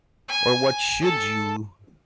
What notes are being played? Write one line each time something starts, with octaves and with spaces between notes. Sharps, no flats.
G#5
A4 A5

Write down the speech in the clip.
or what should you